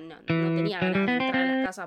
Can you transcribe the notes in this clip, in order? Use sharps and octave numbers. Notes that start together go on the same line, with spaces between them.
E3
F#3
G3
B3
C4
C4